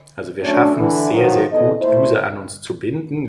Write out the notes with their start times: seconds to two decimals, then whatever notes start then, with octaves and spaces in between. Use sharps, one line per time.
0.42 F#3 A3 C#4 D4
0.76 D3 E3
1.12 D#3 F3 F#3 D#4 F#4
1.52 E2 A4 D#5
1.81 A#2 A3 E4 C5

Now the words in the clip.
Also wir schaffen es sehr, sehr gut, User an uns zu binden.